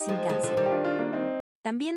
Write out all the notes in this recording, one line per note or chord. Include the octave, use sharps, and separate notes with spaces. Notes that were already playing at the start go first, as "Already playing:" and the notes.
Already playing: D#4 G4
F3 G#3
F3 G#3
D3 F3
D#3 G3
G4
D4 F4
D4 F4
A#3 D4
C4 D#4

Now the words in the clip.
sin cáncer. También